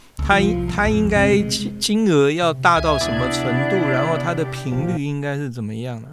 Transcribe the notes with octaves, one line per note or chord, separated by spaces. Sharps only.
C#2
F3
C2
A#1
F2
C3
G#3
C3
C#2 E5 G#5 G#6
C3 B3 D4 E4 D5
G4
A#2 F3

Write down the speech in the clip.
它它应该金金额要大到什么程度？然后它的频率应该是怎么样的？